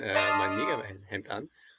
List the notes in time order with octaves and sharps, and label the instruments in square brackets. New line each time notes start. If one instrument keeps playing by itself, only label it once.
[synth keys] D5 D#5 A5 C6 D#6 F6